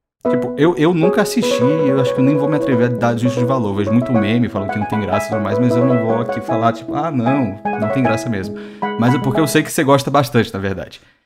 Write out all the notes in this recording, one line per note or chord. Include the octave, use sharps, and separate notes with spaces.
B3 B4 E5
F#4
F#4 G#4 C#5
B3 B4
C#5
B4
C#5
G#3 B4
C#5
B4
C#5
E4 B4
C#5
B4
C#5
B4
E4 C#5
B4
G#3
C#5
E4 B4
E4
C#5
E5
E4 C#5 F#5
G#3 E5
F#5
G#5
G#3 F#5 B5
E5 G#5
E4 C#5 F#5
B4 E5
E4 B4 E5
C#5
B4 E5
G#3 C#5 F#5
C#5 F#5
E4 E5 G#5
E4
G#3 E5 G#5
G#3 G#5
F#5
E5
C#5 F#5
E4 E5 G#5
G#3
G#3 F#5 B5
F#5 B5
G#3
E5 G#5